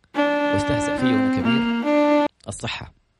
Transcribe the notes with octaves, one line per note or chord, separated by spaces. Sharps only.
D4
C4
A#3
D4